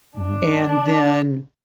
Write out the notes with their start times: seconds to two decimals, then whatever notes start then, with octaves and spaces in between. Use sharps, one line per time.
0.17 D4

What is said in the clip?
mm-hmm. and then